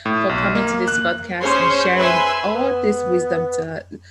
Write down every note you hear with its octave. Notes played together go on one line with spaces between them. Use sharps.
A2
B1
A#3
F#6
C#4 G#4 C5 C#5 C6
B4 E5 G#5 C6
B3